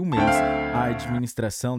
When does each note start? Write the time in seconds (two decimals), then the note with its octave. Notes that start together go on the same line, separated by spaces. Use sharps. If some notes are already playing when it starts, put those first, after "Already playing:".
0.12 A5
0.17 D2 D3 A3 C4 G5
0.27 F5
0.35 E5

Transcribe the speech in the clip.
um mês, a administração